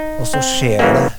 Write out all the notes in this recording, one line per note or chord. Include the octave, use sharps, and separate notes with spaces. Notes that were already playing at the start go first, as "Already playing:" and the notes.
Already playing: D#4
C4
F#2 C#3 E3 A#3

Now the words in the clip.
Og så skjer det